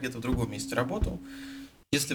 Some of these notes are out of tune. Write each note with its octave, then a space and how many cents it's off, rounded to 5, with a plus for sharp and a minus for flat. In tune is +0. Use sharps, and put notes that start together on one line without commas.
C#4 -40
C#4 -20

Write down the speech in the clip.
где-то в другом месте работу. Если